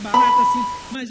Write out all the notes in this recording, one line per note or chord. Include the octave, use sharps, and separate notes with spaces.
B5